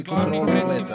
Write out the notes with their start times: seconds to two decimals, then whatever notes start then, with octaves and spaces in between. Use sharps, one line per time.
0.15 G#2 F#3
0.42 G#3
0.47 E3 F#3 B3 E4